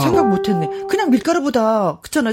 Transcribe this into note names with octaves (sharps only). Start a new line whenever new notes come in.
G4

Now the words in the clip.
생각 못 했네. 그냥 밀가루보다, 그렇잖아요.